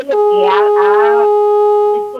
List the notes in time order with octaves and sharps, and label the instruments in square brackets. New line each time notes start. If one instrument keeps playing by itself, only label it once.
[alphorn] G#4
G#4